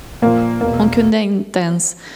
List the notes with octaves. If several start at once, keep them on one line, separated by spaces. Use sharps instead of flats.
A#2 F3 A#3
E2 B2 A#3